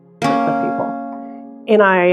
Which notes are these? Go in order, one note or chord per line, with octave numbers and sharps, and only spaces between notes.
A#3 C#4